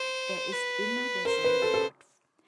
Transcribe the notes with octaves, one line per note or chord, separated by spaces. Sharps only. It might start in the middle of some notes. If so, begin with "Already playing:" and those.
Already playing: C5
B4
A#4 C5
B4
A4
A4